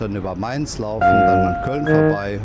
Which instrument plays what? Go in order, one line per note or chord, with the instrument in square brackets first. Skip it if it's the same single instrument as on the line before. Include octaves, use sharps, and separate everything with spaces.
[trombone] F#2 [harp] F5
[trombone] D#3 [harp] G#6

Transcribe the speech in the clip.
dann über Mainz laufen, dann an Köln vorbei